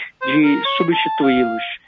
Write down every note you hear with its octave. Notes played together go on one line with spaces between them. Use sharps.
C5
A#4
C#5
A5
F5